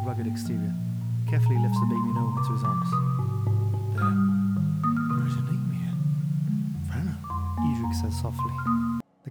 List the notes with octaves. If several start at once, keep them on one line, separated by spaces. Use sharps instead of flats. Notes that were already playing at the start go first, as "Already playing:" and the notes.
Already playing: G#2 G5
A#3
F3
A#2
A#2
A#2
A#5
G3 G#5
A#5
C6
A#3
C6
C3
A#5
C3 D6
F3 D6
D6
C3 D#6
G#2
G#2
G#2
F6
G3 D#6
G#2
D#3
A#3 D#6
F6
C3 D#6
C3
F3
D3
F3
G#3
F2
G#3
D6
F2 C6
A#3 G#5
F2 A#5
C3
C3 C6
F6
A#3 D#6